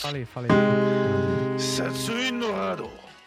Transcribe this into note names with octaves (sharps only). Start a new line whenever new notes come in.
C3 G#3 D#4 G4